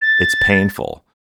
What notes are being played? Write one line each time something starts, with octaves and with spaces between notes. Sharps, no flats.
A6